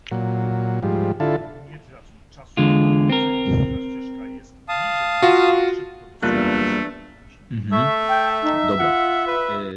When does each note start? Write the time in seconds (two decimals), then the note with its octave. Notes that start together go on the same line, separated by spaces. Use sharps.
0.11 A#2 F#3
0.83 G#2 F3 G3
1.20 D3 E4 F4 A4
2.57 E2 D3 G#3 F4
3.09 C4 A#4
4.69 F5 A5 D#6
5.22 F4 F#4
6.23 F#1 E2 G3 A3 A#3 D4 F4 F#6
7.72 A3 E5 C#6
8.09 G5
8.43 D#4
8.79 F4 F#5
9.27 B4